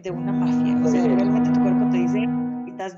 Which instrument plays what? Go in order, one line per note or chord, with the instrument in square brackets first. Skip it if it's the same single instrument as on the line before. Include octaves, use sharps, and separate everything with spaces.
[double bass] D#3 B3